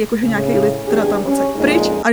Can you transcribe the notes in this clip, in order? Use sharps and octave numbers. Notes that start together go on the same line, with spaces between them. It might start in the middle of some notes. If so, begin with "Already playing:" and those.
A2 C#3
E2 D4 G4 G#4
C#4
F2 A#2 G#3 D#4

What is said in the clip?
jakože nějaký lid teda tam odsaď pryč a